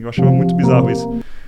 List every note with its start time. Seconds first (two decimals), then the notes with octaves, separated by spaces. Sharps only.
0.17 C3 F3
0.63 C3 A#3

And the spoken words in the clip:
Eu achava muito bizarro isso.